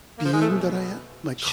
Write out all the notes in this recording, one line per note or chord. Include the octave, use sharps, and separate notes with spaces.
A#3
F3
G#3
A3
B2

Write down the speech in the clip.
being that I am. My Sure.